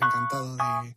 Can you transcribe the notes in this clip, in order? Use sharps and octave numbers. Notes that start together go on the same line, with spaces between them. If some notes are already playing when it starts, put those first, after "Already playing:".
F5 B5 C#6 F#6
E5 G#5 C#6 D#6